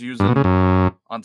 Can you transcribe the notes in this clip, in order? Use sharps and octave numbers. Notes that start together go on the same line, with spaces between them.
G2
B2
C#3
F#2